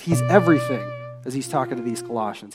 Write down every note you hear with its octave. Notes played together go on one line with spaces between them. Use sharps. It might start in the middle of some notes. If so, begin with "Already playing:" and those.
B2 D5
F4